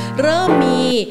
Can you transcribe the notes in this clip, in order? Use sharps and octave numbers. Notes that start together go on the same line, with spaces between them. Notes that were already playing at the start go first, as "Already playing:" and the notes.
Already playing: A#2 G3 A#3
F3 A3 D4 G4 B4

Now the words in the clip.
เริ่มมี